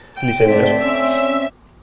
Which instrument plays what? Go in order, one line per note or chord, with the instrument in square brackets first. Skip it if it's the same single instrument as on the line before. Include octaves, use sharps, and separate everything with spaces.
[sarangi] G5
[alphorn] A3 [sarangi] C4 [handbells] D5 B6
[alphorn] C#4 [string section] E5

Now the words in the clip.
Liseliler. E,